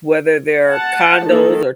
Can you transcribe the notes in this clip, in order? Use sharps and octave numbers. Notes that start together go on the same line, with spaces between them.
F#5 A5
D#3 A#3 A4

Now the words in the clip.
whether they're condos or